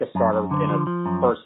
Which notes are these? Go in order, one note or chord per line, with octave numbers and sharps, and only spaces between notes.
F#2
F#2
D3
F3
F3
F#2